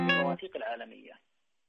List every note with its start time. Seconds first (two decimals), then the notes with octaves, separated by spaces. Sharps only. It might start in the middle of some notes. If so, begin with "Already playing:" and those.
Already playing: F3 C4
0.09 C#5